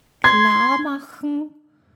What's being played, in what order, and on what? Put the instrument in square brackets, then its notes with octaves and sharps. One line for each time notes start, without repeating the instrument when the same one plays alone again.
[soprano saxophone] C6 [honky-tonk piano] G#6